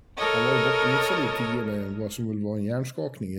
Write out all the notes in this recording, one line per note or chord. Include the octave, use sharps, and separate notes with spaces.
A4 A#4 C#5 D#5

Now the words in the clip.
Han var ju bort, missade ju 10 med vad som väl var en hjärnskakning i